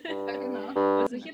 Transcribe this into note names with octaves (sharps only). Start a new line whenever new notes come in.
G2
G2